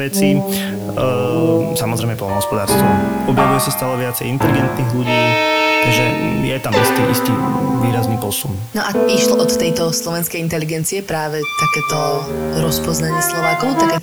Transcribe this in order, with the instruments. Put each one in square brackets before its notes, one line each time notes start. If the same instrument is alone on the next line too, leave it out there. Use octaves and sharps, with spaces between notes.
[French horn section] G3
G#2
E3
[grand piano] D5 A#5
C2 A2 C3 G3 G#4 G#5
D#5 F5 G5 A5 C#6 D6
G#1 A#2 E4 C5 A5
[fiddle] D#4 A4
[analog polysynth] B3 C4 [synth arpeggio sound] G4 B4 A5
[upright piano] A3 B3
[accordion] D6
C#3
D#2
F4
F5
D#3
E4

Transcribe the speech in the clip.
veci. E, samozrejme polnohospodárstvo. Objavuje sa stále viacej inteligentných ľudí, takže je tam istý, istý výrazný posun. No a išlo od tejto slovenskej inteligencie práve takéto rozpoznanie Slovákov, také